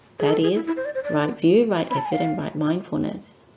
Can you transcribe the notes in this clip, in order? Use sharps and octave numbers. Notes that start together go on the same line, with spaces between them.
G#4
A4
G#4
E4
E4
C5
D5
C5
D5
B5
A5
G#5
F5